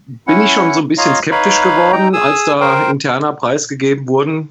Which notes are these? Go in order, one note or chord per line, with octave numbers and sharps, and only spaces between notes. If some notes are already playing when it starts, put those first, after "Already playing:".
C#4 E4 F#5
F4 C#5 D#5 F5 A#5
D#4 B4 C#5 F5 B5
D#4 G5 A#5
G#4 D#6 E6
A#4 C5 G5